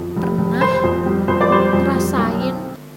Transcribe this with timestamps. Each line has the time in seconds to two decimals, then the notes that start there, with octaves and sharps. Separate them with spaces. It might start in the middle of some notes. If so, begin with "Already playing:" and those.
Already playing: F2
0.17 F1
0.38 F1
0.61 F1 C5
0.84 F2
1.06 G3
1.28 F2 C5
1.41 D5
1.51 G3 C5
1.73 F2
1.95 G3
2.18 B1
2.41 C4